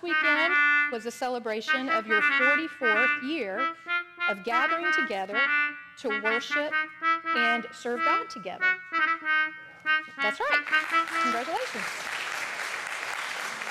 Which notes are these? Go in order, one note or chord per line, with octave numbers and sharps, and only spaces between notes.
D#4
D4
C#4
D4
D#4
E4
D#4
D4
C#4
D4
D#4
D4
E4
F4
F4
E4
D#4
E4
D#4
C#4
D4
C#4
D4
C#4
D4
D#4
E4
E4
D#4
E4
F#4
E4
D#4
E4
D#4
D#4
C#4
D4
D#4
E4
E4